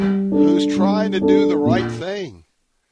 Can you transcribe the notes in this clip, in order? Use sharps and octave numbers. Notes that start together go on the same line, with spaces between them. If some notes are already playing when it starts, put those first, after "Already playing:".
Already playing: G3
D4 A4
G3
D4 A4
A#2